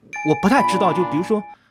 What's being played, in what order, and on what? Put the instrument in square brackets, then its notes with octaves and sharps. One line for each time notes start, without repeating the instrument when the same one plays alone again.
[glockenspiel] G#5 A6 D7
[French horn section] A#2 D4 [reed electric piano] B5